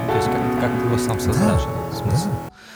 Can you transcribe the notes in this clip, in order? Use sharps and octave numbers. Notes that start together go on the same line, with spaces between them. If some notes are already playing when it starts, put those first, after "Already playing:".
Already playing: A1
C#2 F#4 A4
B2
B2
C#2
B2
B2
B2
B2
E1 A4 C#5
E1
E2
E1
E2